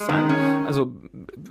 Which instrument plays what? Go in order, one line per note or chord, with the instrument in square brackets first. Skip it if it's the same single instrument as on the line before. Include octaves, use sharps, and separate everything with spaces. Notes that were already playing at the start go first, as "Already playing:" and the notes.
Already playing: [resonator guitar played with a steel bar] G#3
D#3
C#4